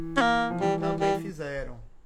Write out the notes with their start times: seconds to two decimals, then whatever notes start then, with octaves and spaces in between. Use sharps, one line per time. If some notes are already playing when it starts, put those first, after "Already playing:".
Already playing: E3
0.17 C#4
0.21 A#3
0.50 F3
0.60 E3 G3
0.81 G3
1.00 G3